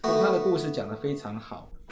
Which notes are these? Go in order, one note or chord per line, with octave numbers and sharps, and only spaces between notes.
A3 B3 F#4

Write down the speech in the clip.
他的故事讲得非常好，